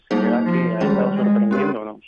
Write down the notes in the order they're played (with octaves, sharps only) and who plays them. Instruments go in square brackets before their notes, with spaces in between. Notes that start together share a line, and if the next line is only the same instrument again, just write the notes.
[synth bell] G3 A#3 D#4 G#4 C5
[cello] F3
[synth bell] D#3 G#3 C#4 G#4 C5 [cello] G3
[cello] G#3
[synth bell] C#4 G4 A#4 C#5